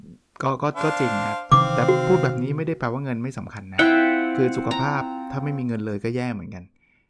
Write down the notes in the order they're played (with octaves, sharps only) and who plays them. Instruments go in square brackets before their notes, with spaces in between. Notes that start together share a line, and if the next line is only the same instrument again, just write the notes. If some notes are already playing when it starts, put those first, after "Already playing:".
[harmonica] D4 C5 F5
[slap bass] C3 D#3 E3 [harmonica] C4 F5 [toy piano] D6
[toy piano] F#4
[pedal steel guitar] C4 F4 F#5 [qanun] E4 E5 G5
[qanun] A#5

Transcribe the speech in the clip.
ก็ก็จริงนะครับแต่พูดแบบนี้ไม่ได้แปลว่าเงินไม่สำคัญนะคือสุขภาพถ้าไม่มีเงินเลยก็แย่เหมือนกัน